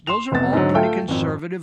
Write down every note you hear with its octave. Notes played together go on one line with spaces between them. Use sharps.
C6 E7 F7
F1 C3 B3 A6
G#2 D3 F#3
A3 F4 A4 E5 G5
G#1 F2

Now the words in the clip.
those are all pretty conservative